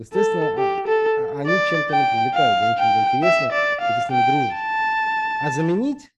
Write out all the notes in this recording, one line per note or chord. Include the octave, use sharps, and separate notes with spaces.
A4
G4
A4
D5
G5
F5
G5
E5
D5
F5
G5
A5